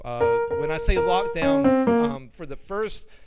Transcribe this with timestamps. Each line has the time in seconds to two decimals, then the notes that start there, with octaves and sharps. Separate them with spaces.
0.20 A#4
0.51 A#4
0.96 A#4
1.42 C#4
1.64 C4
1.87 A#3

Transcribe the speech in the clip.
Uh, when I say lockdown, um, for the first